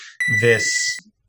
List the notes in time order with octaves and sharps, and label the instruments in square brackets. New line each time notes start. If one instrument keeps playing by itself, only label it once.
[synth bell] B6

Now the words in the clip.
this